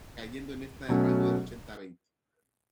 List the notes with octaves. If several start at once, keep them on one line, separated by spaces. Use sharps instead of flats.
B2 F#3 A3 C#4